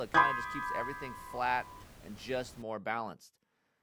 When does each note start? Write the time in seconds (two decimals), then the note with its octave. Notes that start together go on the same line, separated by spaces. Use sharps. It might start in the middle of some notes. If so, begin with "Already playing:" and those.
0.14 B5 C6 D6 D#6 G6 G#6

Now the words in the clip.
It kind of just keeps everything flat and just more balanced.